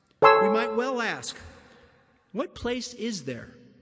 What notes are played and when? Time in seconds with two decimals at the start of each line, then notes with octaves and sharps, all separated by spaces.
0.22 A4 C#5 G#5 C6 E6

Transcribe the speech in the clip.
we might well ask, what place is there